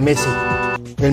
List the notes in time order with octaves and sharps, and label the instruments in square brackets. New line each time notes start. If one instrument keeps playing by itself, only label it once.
[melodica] G3 B3 F#4 A5